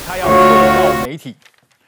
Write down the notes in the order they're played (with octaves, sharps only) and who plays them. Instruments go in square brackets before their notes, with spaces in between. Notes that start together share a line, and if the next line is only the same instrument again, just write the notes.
[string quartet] D2 [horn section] A3 F4 [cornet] F#4 [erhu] C#5